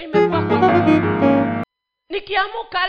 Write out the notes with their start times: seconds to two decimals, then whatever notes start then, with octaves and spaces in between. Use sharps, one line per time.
0.14 F3 G#4
0.32 G#2
0.50 A#3 G#4
0.62 F#4
0.68 G#1
0.74 F4
0.86 F3 D#4
1.03 G#2
1.22 A#3 C#4